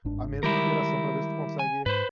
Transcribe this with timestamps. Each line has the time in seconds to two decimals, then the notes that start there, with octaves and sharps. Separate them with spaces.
0.05 G1 G#2 D4
0.43 D#3 G3 G#3 E4 G4 A#4
1.59 G#5
1.86 G#2 B4 C5